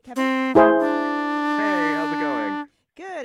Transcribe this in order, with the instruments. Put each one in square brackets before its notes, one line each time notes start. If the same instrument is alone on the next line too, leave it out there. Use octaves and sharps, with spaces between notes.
[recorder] C4
[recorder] A3 [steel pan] E4 G#4 C5
[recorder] D4